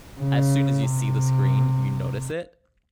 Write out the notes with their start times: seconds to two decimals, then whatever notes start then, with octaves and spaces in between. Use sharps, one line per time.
0.20 C#3
0.83 C3